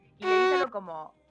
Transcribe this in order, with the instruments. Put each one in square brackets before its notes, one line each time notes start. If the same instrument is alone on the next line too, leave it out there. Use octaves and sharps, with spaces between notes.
[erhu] F#4